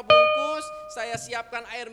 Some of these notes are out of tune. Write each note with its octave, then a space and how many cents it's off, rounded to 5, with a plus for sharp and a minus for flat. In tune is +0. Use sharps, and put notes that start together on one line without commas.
D#5 -30